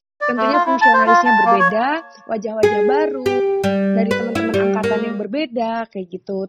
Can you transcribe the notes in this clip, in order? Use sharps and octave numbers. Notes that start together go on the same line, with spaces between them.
D5
A3
F4
E4
A5
C5
F4
A5
A#3
C#5
G#4
G4
G3
B4
E4
G3
A#3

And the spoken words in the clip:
tentunya fungsionarisnya berbeda, wajah-wajah baru, dari teman-teman angkatan yang berbeda kayak gitu.